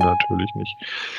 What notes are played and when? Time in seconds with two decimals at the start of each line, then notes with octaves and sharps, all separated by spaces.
0.01 G#5